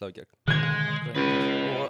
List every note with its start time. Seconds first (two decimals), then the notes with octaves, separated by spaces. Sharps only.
0.48 B2 D3 D#3 G#3 F#6 G#6
1.15 C#2 B4 D#5